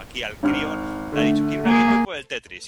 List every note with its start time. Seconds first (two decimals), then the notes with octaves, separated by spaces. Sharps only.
0.43 G#1 F6
1.12 D3 A3
1.64 A#3 G#4